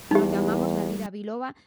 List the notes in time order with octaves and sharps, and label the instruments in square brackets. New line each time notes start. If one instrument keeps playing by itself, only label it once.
[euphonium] E2 [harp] G3 [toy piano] D#4 G4